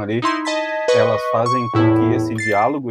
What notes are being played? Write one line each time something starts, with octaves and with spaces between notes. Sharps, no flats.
D#4 E4 C6
D#5 A5 G#6 B6
B4 D#5 C#6
C#6
E2 A2 E4
A6 C7